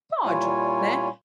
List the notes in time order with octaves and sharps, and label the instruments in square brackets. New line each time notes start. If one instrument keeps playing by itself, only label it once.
[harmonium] A#2 G3 E4 F4 C#5 G#5